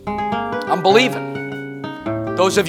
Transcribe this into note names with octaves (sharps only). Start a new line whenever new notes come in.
G#3
G#4
A#3
B4
G4
C#3
A#4
F#5
F#5
D#4
A2
G4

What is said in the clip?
I'm believing. Those of